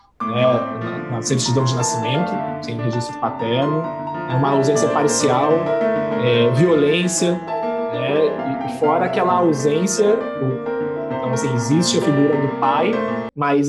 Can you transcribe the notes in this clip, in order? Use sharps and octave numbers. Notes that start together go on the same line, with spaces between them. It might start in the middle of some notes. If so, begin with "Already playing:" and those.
A2 D6
A2
D6
C4
A3
F3
D3
F3
A2
F3 A#5
E3 C6
A#3
A5
E3
D4 A5
F5
A3
F5
D3 E5
D3
D3
D4
D4 A5
D4
C3
F3 A#5
F3
C6
E4
D3 A#5
D3
A#5
F3
E3 A5
G3
E5
E3
A#2 D5
D4 C5
A#4
A#2 C5
D3 D5
E4
C5
D3
E4 A#4
A3
D3
A2 A#4
A3
C5
E4
F3
F3
F3
E3
E3
E3
E4 A5
A#3
A#3
D4
G3
C5
E3
C3 F5
C3
G5
C3
C3 F5
C3
E5
G3
A#2 C5
A3
C5
A3
F3 A#4
F3
C5
C4
A#3 D5
D3
A#3
C4 A#4
D3
E4
C3 C5
A3
A#4
C3
A#2
A#2
C5
A#2
G3 D5
G3
C3
A#3
D4
A#3
A3 C5
A#2